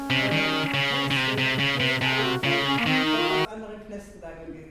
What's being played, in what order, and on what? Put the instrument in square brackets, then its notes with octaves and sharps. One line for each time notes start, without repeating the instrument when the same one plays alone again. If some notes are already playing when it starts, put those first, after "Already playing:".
Already playing: [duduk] C#4
[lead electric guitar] C3
D#3
C#3
C#3
C3
C3
C#3
C3
C3
[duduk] G#4
F#4
[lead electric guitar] C#3 [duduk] F4
[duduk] C#4
A#3
[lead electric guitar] D#3 [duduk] C4
[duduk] D#4
F4
F#4